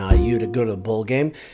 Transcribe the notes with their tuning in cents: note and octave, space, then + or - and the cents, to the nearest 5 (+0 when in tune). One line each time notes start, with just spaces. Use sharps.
A#3 +40 F4 +0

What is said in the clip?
IU to go to the bowl game.